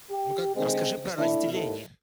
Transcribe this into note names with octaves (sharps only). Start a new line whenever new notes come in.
G4
D3 G#3 C4
A3 D4 E4
D#2 D#3 E4 A4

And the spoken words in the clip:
Ну, как говорит Расскажи Станислав, про разделение.